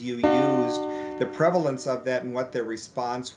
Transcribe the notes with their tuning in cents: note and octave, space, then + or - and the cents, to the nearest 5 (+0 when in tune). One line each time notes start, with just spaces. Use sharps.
D4 +40 F#4 +20 F5 +0